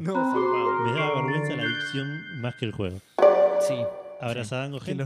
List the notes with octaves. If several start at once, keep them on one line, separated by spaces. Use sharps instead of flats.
C4 A#5 B5 F#6
F#4 G#4 C6 D6
A#4
D3 C#6 C7 D7
A6
F#6 G6 C7 G7
F#3 D5